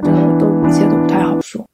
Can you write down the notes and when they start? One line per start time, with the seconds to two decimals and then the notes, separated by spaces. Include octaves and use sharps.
0.03 E3 B3 D4
0.62 E3 B3 D4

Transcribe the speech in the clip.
这个都一切都不太好说。